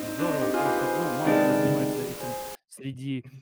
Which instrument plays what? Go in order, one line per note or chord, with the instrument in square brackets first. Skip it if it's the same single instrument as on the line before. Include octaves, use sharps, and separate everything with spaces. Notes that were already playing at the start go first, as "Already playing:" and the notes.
Already playing: [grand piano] C4 D4 D#4
D4
C4 D#4
D#4 G4
F4 G#4
G4 B4
G#4 C5
[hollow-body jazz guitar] C3 D#3 G#3 D4 [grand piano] B4 D5
[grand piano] G#4 C5